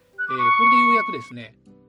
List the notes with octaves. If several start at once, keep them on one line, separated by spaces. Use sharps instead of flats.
F#6
D6
C#6